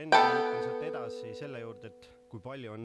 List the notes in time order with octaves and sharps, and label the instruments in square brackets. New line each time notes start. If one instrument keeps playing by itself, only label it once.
[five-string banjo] B3 A4 B4 G5